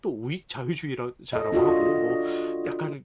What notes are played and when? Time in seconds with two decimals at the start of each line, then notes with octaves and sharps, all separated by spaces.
1.33 A4 D#5
1.52 D4 F4 F#4 D#5